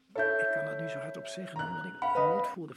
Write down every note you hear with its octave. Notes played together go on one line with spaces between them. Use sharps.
E4 A4 C#5 G6
A#5 F#6
F5 F#5 B5
B4 D#5